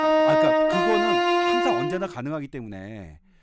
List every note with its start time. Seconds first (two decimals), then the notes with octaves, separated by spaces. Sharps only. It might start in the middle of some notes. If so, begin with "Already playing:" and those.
Already playing: D#4
0.70 F4